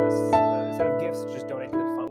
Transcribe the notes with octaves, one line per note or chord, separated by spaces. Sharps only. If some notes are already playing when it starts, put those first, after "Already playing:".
Already playing: A2 A3 D4 B4 E5
E5 A5
B4 E5
E4